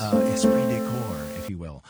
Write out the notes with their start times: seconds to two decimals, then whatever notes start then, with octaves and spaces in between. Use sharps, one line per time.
0.12 A3 C4
0.43 A3 C4